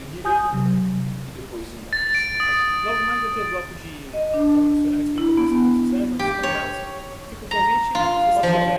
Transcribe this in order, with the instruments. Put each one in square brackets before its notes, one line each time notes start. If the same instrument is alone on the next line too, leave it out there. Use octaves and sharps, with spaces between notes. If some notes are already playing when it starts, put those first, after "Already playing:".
[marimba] G4 G#5 D#6 G6
C3 F#3
[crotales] A6
D7
D#6
[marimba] D#5
D4
E4
B3
[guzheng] G4
C#5
A#5
F4
F3